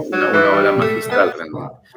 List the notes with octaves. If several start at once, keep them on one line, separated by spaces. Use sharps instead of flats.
F#3
E3
G3
A3
A3
B3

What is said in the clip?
Una, una obra magistral, realmente.